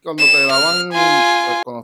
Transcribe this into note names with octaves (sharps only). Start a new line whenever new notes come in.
E7
F6
F4 G#5